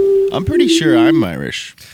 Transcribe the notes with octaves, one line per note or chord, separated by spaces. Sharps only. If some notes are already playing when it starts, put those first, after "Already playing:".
Already playing: G4
F4
E4
E4